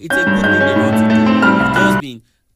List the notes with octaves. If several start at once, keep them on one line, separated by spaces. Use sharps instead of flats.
C#4 G6
G2
G#3 G6
C#4
A2
A3
A3
C4
G3 F6
C2
G3 F#6